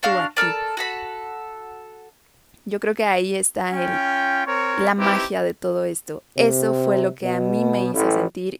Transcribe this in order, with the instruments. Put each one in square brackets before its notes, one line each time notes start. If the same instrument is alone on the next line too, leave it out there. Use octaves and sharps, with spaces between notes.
[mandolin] D4 F#4 F5
A4 A#4 D5
F#4 A4 B5
[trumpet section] C#4 F4 G5
C4 A#4 C#5
C4 D#4 E4 G4 B4
[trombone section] C3
B2
A1